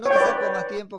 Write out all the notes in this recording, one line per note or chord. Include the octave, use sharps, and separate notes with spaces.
C#5
G5
D5
B4